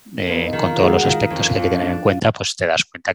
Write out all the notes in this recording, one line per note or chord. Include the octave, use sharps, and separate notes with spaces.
A#4
F2 B3 B4
D#4 D#5
D#3
F4 F5
G#3
F#4 F#5
D#3 F4 F5
F2
F2
D4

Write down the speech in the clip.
Eh, con todos los aspectos que hay que tener en cuenta, pues te das cuenta